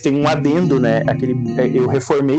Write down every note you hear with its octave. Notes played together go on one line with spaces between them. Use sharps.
C3 C4
D#3 A#3 C#4 F4
C3 C4
C4
D#3 A#3 F4
C#4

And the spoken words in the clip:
tem um adendo, né? Aquele, é, eu reformei